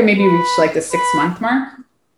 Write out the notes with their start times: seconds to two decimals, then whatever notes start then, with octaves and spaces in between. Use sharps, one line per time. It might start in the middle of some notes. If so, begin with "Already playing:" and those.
0.20 B4
0.93 B4